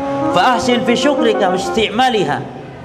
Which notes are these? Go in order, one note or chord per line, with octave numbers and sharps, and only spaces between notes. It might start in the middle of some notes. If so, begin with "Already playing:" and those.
Already playing: C#4
D#4
F4
C4 F#4
F4
F#4
F4
F4
D#4
F#4
F#4
F4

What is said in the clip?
Fa ahsin fi syukrika wa istimaliha